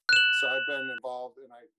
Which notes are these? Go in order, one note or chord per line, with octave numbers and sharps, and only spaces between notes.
F#6 E7 F#7